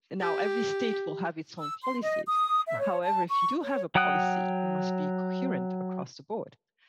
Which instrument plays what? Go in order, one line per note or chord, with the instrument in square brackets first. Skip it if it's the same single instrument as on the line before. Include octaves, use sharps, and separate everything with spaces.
[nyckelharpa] G4
[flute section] E6
C6
D#5
D#6
E5
C#5
A5
C#6
C#5
[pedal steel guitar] F#3 F#5 G5 D#6 F#6